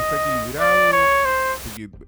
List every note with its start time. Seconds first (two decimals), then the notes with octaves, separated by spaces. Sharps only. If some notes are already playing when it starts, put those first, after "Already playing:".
Already playing: D#5
0.60 D5
0.93 C#5
1.25 C5